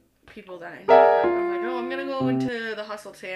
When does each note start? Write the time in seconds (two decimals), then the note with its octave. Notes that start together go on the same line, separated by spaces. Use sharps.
0.88 G#4 A#4 D5 E5 F#5 G#5
1.24 F4
2.20 C3